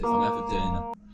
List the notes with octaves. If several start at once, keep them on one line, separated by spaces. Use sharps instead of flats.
A#3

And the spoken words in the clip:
If I'm ever doing a